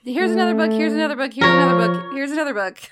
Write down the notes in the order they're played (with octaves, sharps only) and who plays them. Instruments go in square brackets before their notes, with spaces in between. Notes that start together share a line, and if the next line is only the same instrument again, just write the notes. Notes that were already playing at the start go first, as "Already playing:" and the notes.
[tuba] A3
[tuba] F3 [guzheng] A#4 C#5